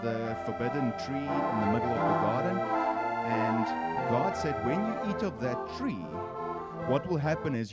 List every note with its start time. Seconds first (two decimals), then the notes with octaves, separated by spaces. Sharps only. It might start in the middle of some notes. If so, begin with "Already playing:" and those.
Already playing: G3 D5 F5
0.24 F2 E5 G5
0.59 D3 G3
0.93 F2
1.27 E3 G3 D4 F4
1.60 F2 F5 A5
1.83 E5 G5
1.94 E3 G3 D4 F4 F5
2.06 E5 G5
2.27 A#2 E5 G5
2.50 E5 G5
2.62 A3 C4 E4
2.73 F5 A5
2.96 A#2 F5 A5
3.29 A3 C4 E4
3.56 A5
3.63 E2 G5 A#5
3.97 C3 F3 A#3 F5 A5
4.31 E2 E5 G5
4.65 C3 F3 A#3
4.88 D5
4.98 E2 A4 C5
5.33 C3 F3 A3
5.43 G4
5.66 E2 F4
5.99 C3 F3 A3
6.11 F4 A4
6.34 E2 F4 A4
6.56 G4
6.68 E3 A3
6.78 C5 E5
7.02 E2
7.23 A4 C5
7.35 E3 A3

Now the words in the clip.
the forbidden tree in the middle of the garden. And God said, When you eat of that tree, what will happen is